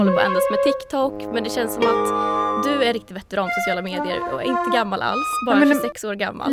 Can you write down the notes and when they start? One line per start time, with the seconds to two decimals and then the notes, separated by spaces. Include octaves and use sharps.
0.05 C5 C#5
1.03 G#2
1.82 G#3 A#4 D6
3.45 F5
3.91 D4
4.09 F4
4.44 F4
5.12 D#6
5.49 D5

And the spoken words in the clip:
håller på endast med TikTok. Men det känns som att du är riktigt veteran på sociala medier och är inte gammal alls. Bara ja, 26 år gammal.